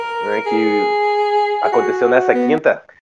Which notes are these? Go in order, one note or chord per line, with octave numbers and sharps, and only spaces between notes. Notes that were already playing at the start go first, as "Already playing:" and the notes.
Already playing: A#4
G#4
G#4
F#4
B3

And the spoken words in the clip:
né, que aconteceu nessa quinta